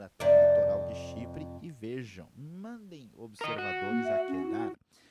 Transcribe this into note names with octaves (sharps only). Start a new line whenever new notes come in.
F2 C3 D5
A#4 D#5
F#4
A#3
E5
C#4
E4